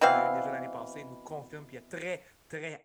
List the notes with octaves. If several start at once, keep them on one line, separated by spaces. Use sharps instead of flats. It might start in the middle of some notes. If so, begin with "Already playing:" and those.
B2 E3 C4 F5